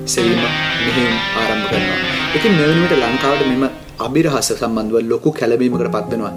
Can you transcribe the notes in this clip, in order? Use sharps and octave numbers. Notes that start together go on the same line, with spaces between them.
F#3
F3
E3
D#3
E3
F3
G3
F#3
F3
E3
D#3
E3
D#3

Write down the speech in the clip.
සෙවීම මෙහෙයුම් ආරම්භ කරනවා. ඉතින් මෙවැනිමිට ලංකාවට මෙම අභිරහස සම්බන්ධව ලොකු කැලබීමකට පත්වෙනවා.